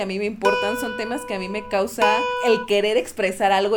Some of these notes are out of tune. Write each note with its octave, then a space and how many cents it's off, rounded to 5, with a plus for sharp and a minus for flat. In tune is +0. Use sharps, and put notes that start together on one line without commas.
B4 +0
B4 +0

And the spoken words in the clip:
a mí me importan, son temas que a mí me causa el querer expresar algo